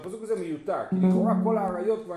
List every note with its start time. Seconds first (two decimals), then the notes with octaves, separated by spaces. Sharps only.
0.92 F#3
1.03 F#3
1.15 A3